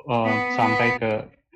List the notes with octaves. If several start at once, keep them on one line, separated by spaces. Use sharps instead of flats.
B3
B3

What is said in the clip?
uh, sampai ke